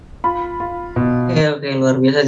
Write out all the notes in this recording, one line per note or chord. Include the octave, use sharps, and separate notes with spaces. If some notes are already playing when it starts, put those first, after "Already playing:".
F4 B5
F4
B2